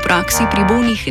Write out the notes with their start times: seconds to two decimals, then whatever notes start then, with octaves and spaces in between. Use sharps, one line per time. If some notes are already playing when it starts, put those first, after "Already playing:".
Already playing: D5
0.32 D#2 D#3